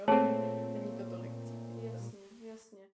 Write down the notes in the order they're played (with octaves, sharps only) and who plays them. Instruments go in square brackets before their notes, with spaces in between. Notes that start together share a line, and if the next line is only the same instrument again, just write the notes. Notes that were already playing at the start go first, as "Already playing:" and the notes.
[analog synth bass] A#2 [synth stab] A3 C4 [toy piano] G#4 A5 [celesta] C#5